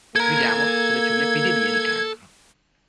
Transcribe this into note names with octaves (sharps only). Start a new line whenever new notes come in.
A#3 A4 A#5 G#6